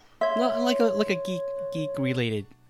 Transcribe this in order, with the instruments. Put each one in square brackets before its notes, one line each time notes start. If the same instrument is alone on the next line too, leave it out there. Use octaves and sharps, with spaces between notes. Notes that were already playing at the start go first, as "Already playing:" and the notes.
[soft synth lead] C#5 [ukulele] E5 [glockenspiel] C6 G#6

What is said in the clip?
No, like a like a geek geek related